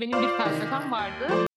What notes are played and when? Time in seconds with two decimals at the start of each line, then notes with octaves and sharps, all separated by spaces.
0.12 F4 C5 D5 F5
0.45 C3 D#3 E3
0.98 D#2
1.28 F3 A3 C5 D5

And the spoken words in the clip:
benim bir felsefem vardı.